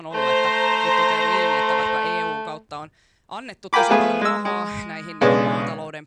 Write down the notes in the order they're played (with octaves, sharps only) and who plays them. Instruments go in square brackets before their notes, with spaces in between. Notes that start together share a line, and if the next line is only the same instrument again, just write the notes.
[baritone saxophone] A3 [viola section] C5 A#5
[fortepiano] F4 A#4 G5 G#5 B5 D6
A3 B3 F4 G#4 B4
G#3 E6
G#3
B1 C#3 G#3 B3 D4 G#4